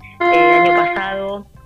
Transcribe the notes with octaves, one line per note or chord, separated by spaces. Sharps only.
F4